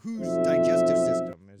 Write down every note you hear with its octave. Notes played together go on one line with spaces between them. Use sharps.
B1 F2 C5 E5